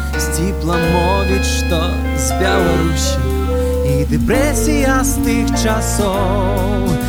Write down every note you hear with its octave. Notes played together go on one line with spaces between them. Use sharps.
D#3 D4
B3 G#5
F#4 A4 B4
C#5
G4
B4
A#3
D4
A4
C#4
C#4